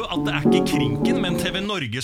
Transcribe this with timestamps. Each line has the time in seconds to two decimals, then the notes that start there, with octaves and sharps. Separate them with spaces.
0.16 D3
0.45 F#3 C#4 G#4
0.72 D3
1.01 F#3 C#4 G#4
1.29 F3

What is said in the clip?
at det er ikke Krinken, men TV Norge